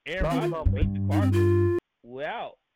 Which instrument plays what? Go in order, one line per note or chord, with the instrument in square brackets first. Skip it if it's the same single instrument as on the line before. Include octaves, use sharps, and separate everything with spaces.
[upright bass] D#3
[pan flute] C4
F4
[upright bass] G2
G2
[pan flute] D#4
C4
F4